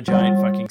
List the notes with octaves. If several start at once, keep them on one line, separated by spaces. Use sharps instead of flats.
G3